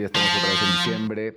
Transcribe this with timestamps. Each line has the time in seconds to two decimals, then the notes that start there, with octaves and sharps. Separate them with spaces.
0.15 F3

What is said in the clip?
ya estamos otra vez en diciembre.